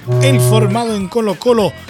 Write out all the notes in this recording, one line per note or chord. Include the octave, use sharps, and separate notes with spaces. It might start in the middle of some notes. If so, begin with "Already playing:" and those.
B2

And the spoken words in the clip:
El formado en Colo Colo